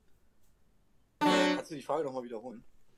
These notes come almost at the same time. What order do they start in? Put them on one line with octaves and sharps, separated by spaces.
D4 F#3 C4